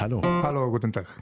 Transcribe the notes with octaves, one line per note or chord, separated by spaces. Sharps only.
F3